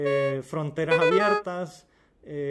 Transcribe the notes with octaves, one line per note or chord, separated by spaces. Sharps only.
C#5
B4
B4
A4
G#4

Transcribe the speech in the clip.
fronteras abiertas,